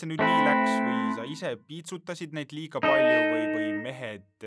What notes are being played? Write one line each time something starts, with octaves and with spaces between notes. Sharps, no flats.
A3 C4 E4 B4
D#4 A4 D#5